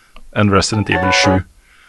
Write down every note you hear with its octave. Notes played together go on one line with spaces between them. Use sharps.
A5
C#5 F#5 A5
B4
D4 G#4 B4 C#5